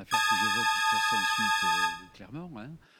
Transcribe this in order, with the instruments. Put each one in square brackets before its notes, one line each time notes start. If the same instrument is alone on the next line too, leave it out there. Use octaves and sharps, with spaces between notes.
[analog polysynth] A5 D#6 G#6